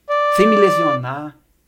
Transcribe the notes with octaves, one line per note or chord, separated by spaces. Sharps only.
D5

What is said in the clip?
sem me lesionar,